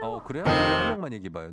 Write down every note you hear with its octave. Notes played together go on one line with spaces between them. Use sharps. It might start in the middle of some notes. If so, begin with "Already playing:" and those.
F1 C3 D#3 F3 D#4